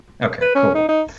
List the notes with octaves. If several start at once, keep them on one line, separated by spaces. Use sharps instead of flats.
B4
C#4
D#4
D#4